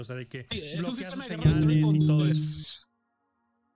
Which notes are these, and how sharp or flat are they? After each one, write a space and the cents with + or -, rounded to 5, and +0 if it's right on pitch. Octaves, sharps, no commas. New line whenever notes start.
D#3 -30